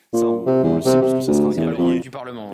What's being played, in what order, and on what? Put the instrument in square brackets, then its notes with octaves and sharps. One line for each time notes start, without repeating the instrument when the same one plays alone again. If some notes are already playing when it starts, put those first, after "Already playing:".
[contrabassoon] A#2
C3
E2
C3
C3
D2
E2
F2